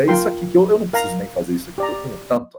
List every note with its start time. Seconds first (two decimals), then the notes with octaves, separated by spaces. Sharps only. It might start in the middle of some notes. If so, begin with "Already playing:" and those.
0.08 F4 A#4 G5 C6
0.93 A#4 F5 A#5
1.78 G4 D5 A#5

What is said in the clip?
É isso aqui que eu, eu não preciso nem fazer isso aqui que eu tenho tanto.